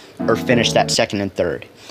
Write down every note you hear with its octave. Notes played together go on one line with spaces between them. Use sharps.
F#2 E3 B3 E4
D#2 D#3 A3 C#4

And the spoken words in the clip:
or finish that second and third.